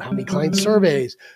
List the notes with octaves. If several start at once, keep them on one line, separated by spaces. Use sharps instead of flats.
G3
F#3
G3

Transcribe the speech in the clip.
How many client surveys?